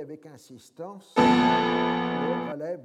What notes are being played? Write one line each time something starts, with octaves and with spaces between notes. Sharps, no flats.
A#1 B3 A4